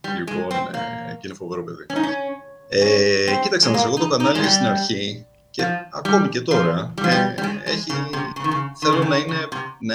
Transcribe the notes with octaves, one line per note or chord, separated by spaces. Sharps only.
G3
G#3
C4
A#3
C#4
D#4
C#4
C#4
C4
G#3
A#3
D#4
D#4
G#3
G3
F3
G3
F3
G3
F3
G3
G3
G#3
G#3
C#3
C3
C#3
D#3
C#3
D#3
C#3
D#3
C#3
C3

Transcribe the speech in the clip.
Λοιπόν, ε, και είναι φοβερό παιδί. Ε, κοίταξε να εγώ το κανάλι στην αρχή και ακόμη και τώρα ε, έχει, θέλω να είναι να,